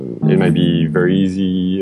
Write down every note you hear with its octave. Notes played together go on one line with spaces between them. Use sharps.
D#3 A3